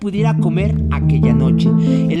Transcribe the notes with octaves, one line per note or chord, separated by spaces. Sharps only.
D#3
A3
D#2
D#2
D#3
A3
E3
A3
C4